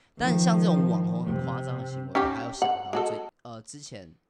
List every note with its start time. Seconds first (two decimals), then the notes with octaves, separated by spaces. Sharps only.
0.18 D#3 F3
1.25 C3
2.15 C#4 D#4 G4
2.62 F#5
2.93 G#3 F#4 A4